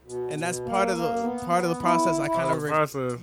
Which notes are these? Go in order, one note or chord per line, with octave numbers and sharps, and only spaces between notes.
B2
B2
A#3
A#3
B3
B3
E4
E4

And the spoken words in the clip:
and that's part of the part of the process. I kind of Part of the process.